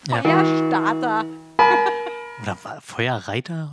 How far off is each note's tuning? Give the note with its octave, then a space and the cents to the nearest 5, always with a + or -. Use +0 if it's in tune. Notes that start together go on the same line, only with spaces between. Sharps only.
E3 -45 F#4 -35
A#4 +25 G#5 +45 B5 +0